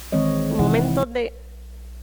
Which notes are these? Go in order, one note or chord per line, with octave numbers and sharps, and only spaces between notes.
D#3 E3 G#3 C4 C#5 D#5
C3 E3 G#3 D#4 E4 F#5